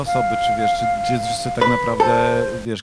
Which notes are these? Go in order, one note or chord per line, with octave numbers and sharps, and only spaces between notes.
F5
B4
A4 C5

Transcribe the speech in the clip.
osoby, czy wiesz, czy, czy jest jeszcze tak naprawdę, wiesz,